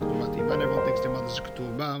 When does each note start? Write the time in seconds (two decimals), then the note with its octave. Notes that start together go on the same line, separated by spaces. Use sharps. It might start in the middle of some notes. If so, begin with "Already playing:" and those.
0.01 D#3 G3 A#3 D#4 G#4
0.39 A#4
0.51 C5
0.62 A#4
0.77 C5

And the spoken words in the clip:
ketubat iman. Everyone takes their mother's ketubah